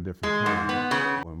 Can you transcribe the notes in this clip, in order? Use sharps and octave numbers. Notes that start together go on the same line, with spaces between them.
G#3
G#2
B3
C#3